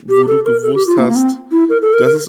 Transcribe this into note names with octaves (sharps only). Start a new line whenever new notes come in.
G4
A4
A#4
A4
G4
F4
A#3
A#3
C4
E4
A#4
A4
A#4
A#4